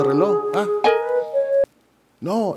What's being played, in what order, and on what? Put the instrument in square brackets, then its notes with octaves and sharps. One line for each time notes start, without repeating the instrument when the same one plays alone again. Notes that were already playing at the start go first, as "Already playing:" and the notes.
Already playing: [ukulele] D4 F#4 B4 [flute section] G#4
[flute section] A4 [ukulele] A#4 D#5 G#5
[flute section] B4
C#5